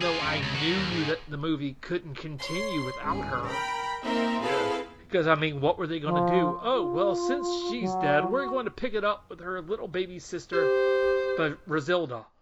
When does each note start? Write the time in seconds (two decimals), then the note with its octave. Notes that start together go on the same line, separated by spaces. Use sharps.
0.01 F4 G#4
0.21 G2 C#3
0.43 C#2
0.55 D#3 F#4
0.76 D#2
0.91 G#2
2.40 C#5 C6
3.03 G1 C#2 G#2 G#4
3.46 A#4 G5 A#5 B5
4.03 A#3 C4 D#4 A#4 E5
4.42 C4 E4 G#4 A4 B4 F5
6.05 F3
6.72 F4
7.79 F#3
8.31 F#4
10.53 G4 C5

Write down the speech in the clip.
though I knew that the movie couldn't continue without her. yeah. Because I mean, what were they going to do? Oh, well, since she's dead, we're going to pick it up with her little baby sister, but Rosilda